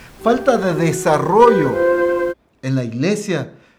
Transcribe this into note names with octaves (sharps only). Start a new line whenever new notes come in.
G4
F#4
G4 B4
F4 C5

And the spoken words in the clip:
falta de desarrollo en la iglesia,